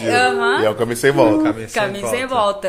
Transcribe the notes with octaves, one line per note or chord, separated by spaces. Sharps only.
G#4
G4
E4
D#4